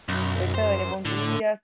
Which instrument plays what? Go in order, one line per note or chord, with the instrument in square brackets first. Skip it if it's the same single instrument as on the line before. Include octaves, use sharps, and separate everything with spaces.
[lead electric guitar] B1 [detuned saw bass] F#2
[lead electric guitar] C5
[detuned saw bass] A2 [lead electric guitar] D3